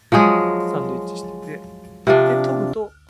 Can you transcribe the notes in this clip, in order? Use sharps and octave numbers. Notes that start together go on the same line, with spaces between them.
F3 F#3 G#3 G#4
C3 F3 D4